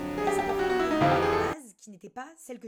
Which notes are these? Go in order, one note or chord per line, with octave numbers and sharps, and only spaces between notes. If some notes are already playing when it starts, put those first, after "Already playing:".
Already playing: F2 D3 F#3
G#4
G4
G4
G4
F#4
F#4
E4
D#4
F2 C3 E3 F4
G4
G#4
A4